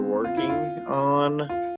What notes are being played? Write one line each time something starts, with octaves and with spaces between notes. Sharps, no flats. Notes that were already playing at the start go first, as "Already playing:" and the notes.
Already playing: B3 C4
F4
E4
F4
F4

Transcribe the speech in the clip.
working on